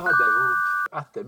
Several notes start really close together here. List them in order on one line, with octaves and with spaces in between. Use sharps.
F#6 G6 D6